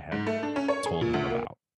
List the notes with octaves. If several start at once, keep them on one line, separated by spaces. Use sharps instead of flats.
G#2
A3
D4
C#4
C#5
G#4
A#2
D2
A#3